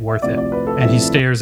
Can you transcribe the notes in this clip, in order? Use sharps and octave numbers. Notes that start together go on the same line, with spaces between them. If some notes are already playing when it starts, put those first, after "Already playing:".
E5
D2 C3 F3 C4 E4 D5
D5
B4
A4
D2 C3 F3 C4 E4 E5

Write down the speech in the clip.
worth it. And he stares